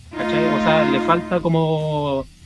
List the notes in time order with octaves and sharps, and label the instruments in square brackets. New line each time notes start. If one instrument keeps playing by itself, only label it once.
[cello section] A3 D#4 F4